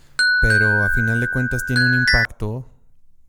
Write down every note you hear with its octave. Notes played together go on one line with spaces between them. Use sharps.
F#6
G6
F#6 G#6
A6 B6